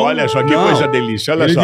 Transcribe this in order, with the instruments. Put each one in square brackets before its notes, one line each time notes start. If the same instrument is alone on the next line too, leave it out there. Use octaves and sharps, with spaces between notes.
[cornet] A4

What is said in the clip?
Olha só que Não. coisa delícia. Olha Ele só.